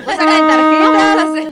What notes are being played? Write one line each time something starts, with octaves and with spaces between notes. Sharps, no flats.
D#4